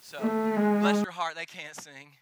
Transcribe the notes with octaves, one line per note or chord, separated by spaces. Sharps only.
A3
G#3